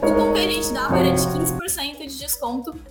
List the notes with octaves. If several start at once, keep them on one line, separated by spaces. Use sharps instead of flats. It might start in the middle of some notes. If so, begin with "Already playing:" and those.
G#3 D#4 A#4 C#5
C3 F3 C4 F#4 C#5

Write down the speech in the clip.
cupom que a gente dava era de 15% de desconto